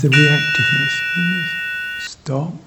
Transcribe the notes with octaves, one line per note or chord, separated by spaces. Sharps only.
F#6 A#6 D7 E7 F7